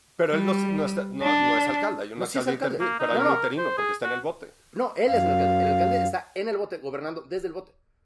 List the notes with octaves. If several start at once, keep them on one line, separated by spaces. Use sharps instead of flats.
G3
D4
A#3
D#4
A#4
C5
G#4
F#4
F#2 F5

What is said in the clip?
Pero él no, no, está- no- no es alcalde, hay un sí alcalde, interni- pero hay un no. interino porque está en el bote. No, él es el alcalde. El alcalde está en el bote, gobernando desde el bote.